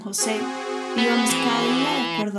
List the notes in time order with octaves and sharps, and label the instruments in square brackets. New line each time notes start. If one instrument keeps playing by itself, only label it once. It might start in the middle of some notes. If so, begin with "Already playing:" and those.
[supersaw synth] C4 F#4 G#4
[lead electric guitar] B3
E3